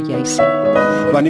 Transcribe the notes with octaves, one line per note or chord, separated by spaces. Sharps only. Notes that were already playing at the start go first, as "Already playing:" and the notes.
Already playing: D#3
B3
D#3 C#5 E5
G#3 C#5
B4 D#5
D#3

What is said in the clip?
jy sê? Want